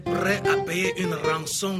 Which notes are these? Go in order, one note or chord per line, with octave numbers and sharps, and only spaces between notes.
F2 C3 G3 F4
G4
A#4
A4
A#4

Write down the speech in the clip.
prêts à payer une rançon